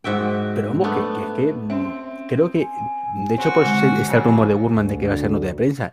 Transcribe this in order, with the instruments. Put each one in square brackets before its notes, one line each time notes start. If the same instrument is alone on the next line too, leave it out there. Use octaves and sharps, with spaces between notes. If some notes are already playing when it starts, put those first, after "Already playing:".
[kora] G#2 F#4 E5 G5
A3 B3 D4
[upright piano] C4 [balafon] C#4 E5
[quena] G#5
[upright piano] C4 [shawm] F#4
[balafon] D3 G#3
[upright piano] F2 F#3 A#3 [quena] G#5
[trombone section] D2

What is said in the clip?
pero vamos, que, que es que mm, creo que, de hecho, por eso se- está el rumor de Gurman de que va a ser nota de prensa.